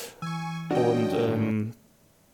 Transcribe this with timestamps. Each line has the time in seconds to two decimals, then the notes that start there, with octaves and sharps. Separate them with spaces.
0.22 E3 G#5 C#6 E6
0.71 C#2 C#4 D4 F#4 D5 D#5 G5
1.27 G#2 D#3